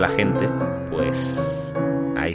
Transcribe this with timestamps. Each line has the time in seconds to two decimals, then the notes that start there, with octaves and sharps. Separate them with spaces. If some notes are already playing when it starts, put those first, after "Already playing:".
Already playing: C#2 B4
0.08 A4
0.22 C3 E3
0.35 C5
0.60 F2 C#5
0.98 C3 E3 C5
1.37 D#2 C#5
1.75 C#3 E3 C#5